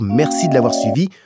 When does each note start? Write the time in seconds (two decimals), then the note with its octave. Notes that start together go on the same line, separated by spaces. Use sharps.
0.09 A#3 C#4 F#4 F5
0.20 G5
0.30 F5
0.38 E5
0.48 D#5
0.61 C#5
0.75 D5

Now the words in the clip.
Merci de l'avoir suivi.